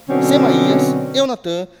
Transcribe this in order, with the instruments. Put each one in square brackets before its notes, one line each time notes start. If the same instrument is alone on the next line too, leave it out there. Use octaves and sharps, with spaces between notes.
[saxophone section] B2 D3 F#3 C4 C#4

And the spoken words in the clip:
Semaías, Eunatã,